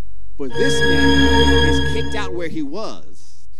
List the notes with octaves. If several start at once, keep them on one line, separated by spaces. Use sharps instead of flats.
D2 C#3 A#4 G#6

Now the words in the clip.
But this man is kicked out where he was.